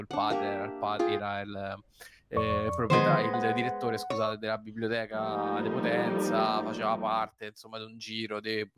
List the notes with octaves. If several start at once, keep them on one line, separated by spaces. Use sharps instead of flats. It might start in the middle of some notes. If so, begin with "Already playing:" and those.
D4 F#5
A#3 G4 E5
F4 G#4 G5
F2 D5 C#6
D3 D#3 F3 G#3 B3 C5
F#5
C#5
F3 G3 A3 A#3 D#4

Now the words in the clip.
il padre era il, pa- era il, eh, il direttore scusate, della biblioteca di Potenza, faceva parte insomma di un giro di